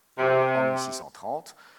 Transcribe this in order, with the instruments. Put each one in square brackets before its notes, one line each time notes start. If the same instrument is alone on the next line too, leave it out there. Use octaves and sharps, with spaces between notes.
[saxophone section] C3